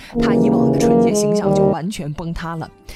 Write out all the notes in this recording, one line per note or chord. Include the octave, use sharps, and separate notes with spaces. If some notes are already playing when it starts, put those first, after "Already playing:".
D#2 C#3 E3 A#3
A#3
G#3
D#2 G3